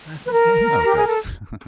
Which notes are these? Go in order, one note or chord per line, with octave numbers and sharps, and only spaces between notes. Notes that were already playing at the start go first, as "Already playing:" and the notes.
B4
A#4
G4
G#4
A4